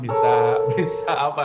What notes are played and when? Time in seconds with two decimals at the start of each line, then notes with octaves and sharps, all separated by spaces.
0.09 A4 A#4 C#5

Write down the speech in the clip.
bisa bisa apa